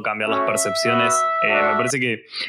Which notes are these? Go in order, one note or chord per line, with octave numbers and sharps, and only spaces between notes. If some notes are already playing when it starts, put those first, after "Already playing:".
A3 C#4 F#4 E5
B3 F#4
A3 D4 F#4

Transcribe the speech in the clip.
cambiar las percepciones. Eh, me parece que